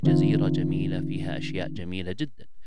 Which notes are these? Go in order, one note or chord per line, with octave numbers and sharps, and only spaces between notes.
D3 E3 C4 D#4 F4